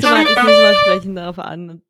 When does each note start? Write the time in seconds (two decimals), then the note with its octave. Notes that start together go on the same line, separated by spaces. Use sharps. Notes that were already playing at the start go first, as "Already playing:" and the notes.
0.04 D4
0.15 D#4
0.25 D5
0.36 B3
0.47 D5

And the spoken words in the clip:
nächste Mal, das nächste Mal sprechen darauf an.